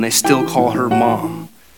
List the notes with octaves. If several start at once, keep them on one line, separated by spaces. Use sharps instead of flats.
E3 G4 G5
E3
A2
A2
A2 F#4 F#5
E3
E3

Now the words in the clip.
They still call her Mom.